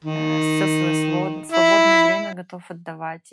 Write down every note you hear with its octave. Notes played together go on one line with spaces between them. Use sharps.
D#3
E4